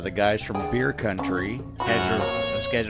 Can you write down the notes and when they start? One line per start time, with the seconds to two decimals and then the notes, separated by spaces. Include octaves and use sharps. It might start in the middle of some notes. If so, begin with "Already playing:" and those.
0.55 G#4 G5
1.19 C#4
1.80 F4 F#4 B5
2.20 F3 F#3 A#3 C#5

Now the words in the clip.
the guys from Beer Country, Guys uh, are, those guys